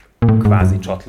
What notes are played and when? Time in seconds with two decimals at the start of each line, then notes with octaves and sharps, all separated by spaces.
0.22 A#2
0.28 A2
0.45 G#2
0.61 F#2